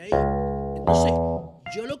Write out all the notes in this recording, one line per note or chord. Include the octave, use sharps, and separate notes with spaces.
C#2
E2
F5